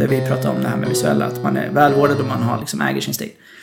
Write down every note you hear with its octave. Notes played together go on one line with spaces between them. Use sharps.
C3
B2
G#2
A2